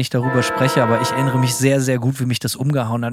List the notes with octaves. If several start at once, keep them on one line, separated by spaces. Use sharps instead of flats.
G2 F3 A#3 E4 A5
A#5